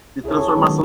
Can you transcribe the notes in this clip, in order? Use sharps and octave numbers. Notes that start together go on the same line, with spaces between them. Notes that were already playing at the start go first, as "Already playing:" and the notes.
E4 G#4 A4 C#5
C#4 A4
D#3 F#3 G#3 B3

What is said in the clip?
de transformação